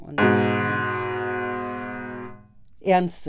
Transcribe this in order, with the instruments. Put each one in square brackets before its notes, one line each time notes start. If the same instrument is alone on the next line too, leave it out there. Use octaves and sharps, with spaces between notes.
[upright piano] G#2 B2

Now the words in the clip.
und, und ernst